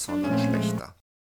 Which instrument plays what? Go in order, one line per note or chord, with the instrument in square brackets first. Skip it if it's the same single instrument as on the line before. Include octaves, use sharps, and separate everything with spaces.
[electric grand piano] D4
[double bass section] A#2 F3 A3 [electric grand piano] C#4
[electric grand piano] C4
C#4
G#3